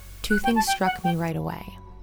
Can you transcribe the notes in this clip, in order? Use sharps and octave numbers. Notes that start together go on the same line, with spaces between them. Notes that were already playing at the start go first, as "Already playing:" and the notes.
F#6
G5
A5
G5
F#5
G5